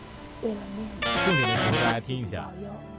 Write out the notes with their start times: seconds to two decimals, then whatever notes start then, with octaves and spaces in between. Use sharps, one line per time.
1.03 A#3 D5
1.16 F3 C#4
1.31 C5
1.43 F#4
1.55 C2 F#3
1.73 D#3 F3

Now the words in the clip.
为了面子，重点的时候大家听一下，